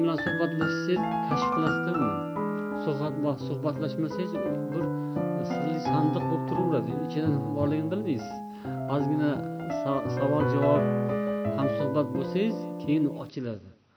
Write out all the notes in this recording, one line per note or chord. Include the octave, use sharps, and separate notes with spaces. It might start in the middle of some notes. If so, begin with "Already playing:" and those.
Already playing: D4
A6
E3 G#6
E3 F6
A3 G#5
F5
G#5
B3 D6
C6
D6
E3 F6
E6
D4 D6
G#3 B5
D4 G#5
C3
C3 B4
G#3 C5
G#3 B4
D5
D3 C5
C5
D3 B4
F3 D5
B3 F5
C3 G#5
C3 A5
A5
E3 G#5
B3
A2
A2
G#3
F5
G#3 G#5
C3 F5
E5
F5
C3 G#5
E3 F5
F5
D4 E5
D5
B2
C5
B2 B4
E5
G#3 D5
G#3 D5
D5
A2 E5
D5
D4 B4
F3 C5
B4
C5
D4 B4
E3 B4